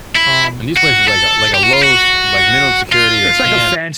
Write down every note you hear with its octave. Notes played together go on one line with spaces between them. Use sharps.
E4
F#4
A4
G4
F#4
F4
F#4
F4